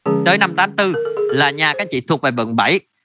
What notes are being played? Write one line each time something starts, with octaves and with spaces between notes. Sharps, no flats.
D3 F3 G#3 C#4 G#4
A#4
A4
G#4
A4
C5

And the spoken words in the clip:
tới năm 84 là nhà các anh chị thuộc về vận 7